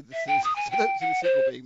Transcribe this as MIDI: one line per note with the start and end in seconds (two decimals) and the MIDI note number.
0.13 0.24 76
0.27 0.41 79
0.44 0.53 87
0.56 0.70 80
0.70 0.99 79
1.00 1.20 78
1.23 1.48 72